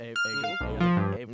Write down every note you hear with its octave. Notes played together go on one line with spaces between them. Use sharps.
F6
F5
B1
F3
G2